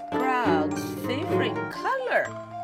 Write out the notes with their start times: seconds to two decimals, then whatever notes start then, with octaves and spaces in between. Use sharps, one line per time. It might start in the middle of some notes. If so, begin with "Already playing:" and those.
0.12 D4 E4 A4
0.45 G2 D#3 F#3
0.76 G5
1.04 G#2
1.30 A2 D#3 F#3 G#3
1.56 A#4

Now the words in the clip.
Greg's favorite color？